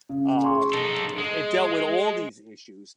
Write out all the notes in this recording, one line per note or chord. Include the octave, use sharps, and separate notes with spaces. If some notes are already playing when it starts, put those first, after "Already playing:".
C#3
G#4 C6 C#6
D#4 A4
G#3